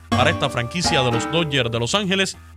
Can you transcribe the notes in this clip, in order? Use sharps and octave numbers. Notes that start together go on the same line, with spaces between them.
G2 A#3 D4 G4 C#6
E2 A#3 G#5
G3 D#4 A4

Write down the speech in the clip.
para esta franquicia de los Dodgers de Los Ángeles.